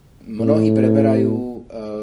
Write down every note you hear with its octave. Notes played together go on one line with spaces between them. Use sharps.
A2